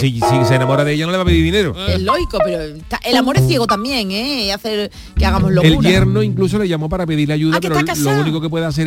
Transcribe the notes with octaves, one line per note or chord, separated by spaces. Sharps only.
F4 F#4 A#4 D#5 E5 F#5 G#5
D#2
F2
C6
D#5
C4
C3
D6
D2
D#3 E3
A3 C#4
B2 C#4